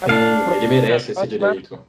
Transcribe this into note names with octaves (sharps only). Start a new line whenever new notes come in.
D4 F5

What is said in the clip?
Tem, ele merece esse direito.